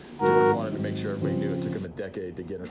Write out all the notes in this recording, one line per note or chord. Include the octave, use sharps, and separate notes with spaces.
G#2 D#3 F#3 C4 F#4 A#4
G#2 D#3 F#3 C4
C#3 F3 C4